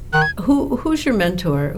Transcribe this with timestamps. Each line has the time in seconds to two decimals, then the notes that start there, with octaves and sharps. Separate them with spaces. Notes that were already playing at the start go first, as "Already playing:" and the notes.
0.13 D#3 F#6
0.22 G#6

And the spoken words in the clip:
who who's your mentor?